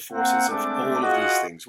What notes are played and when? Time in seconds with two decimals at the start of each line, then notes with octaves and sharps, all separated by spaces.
0.13 A#3 C4 F#5
0.49 G#3 A3 C4 D4 D6
1.03 F4 F#4 G#4 D#5 F#5